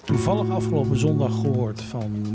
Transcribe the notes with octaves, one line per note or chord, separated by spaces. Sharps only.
A2 F4 F#4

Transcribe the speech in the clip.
toevallig afgelopen zondag gehoord van